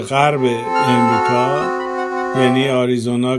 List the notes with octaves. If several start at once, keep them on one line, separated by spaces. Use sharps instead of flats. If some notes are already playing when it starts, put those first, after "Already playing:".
C4
A4
C4
F6
A4 F#6
E6
F#4 F6
F6
F#4 E6
D#6
C4 E6
B5
F#4
F#5
C4
F#5
G4 E5
D4